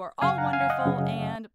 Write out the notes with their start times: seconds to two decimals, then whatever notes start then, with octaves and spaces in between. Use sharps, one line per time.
0.22 F#2 C#3 F5 G#5
0.38 F#5 A#5
0.53 F5 G#5
0.70 D#5 F#5
0.85 F#2 C#3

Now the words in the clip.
are all wonderful, and